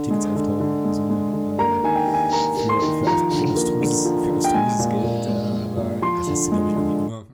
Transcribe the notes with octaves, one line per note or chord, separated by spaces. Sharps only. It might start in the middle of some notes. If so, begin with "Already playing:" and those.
Already playing: D3
G#3
D3
D3
G#3
G#3
D3
A#3 A#5
D#3 G#5
G5
D#3
G#5
A#3 A#5
A#3
C6
D#3
F3 A#5
D3
A#3
D3
F3
D3
G5
G#3 G#5
A#2
A#2
G#3
G#3
A#2
F3 C6
D3
G#3
D3